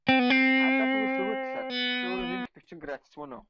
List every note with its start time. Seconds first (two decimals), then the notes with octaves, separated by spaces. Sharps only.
0.09 C4
0.19 B3
0.30 C4
1.70 B3